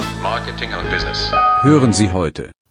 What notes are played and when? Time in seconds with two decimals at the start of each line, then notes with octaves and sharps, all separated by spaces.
0.82 G#1 G#4 G6
1.33 D#5 F#5
1.66 G#2 F#3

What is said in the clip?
Marketing und Business. Hören Sie heute.